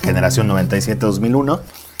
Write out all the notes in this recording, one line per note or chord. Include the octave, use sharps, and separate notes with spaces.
C3 F#3